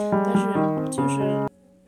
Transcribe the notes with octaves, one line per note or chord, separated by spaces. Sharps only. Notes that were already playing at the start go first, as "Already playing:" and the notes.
Already playing: G#3
G3
G3
D#3
C4
C#3
G#3